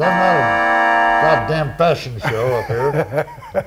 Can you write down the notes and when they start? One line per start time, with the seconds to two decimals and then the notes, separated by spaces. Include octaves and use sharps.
0.02 A#3 C4 E4 D5 F#5 A#5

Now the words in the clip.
I'm not a goddamn fashion show up here.